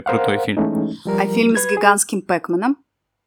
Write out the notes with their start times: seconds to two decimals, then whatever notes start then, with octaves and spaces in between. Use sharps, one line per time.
0.06 A#4 C5 F5 F#5
0.57 E3 G#3 A3 C#4 D#4
1.05 F3 G3 A#4
1.55 B4 G#6
1.77 G#4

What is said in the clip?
Крутой фильм. А фильм с гигантским Пэкманом?